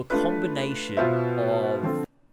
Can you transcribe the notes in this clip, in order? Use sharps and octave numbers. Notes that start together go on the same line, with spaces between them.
A3 D4 F4 B4
B2 B3 F4 C5 E5
D3 F3 C4 F4 A4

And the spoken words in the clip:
a combination of